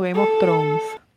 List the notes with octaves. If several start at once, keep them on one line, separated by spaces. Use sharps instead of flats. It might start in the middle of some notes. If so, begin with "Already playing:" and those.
A4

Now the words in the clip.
Game of Thrones.